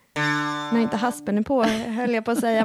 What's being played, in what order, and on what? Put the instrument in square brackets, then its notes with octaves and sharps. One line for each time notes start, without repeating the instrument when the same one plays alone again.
[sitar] D3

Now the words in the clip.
när inte haspen är på, höll jag på att säga.